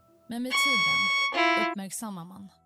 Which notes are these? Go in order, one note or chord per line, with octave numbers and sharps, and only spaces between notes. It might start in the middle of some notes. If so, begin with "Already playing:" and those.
C#6
E4 F4